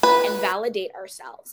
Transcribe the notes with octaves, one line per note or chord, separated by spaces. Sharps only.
B4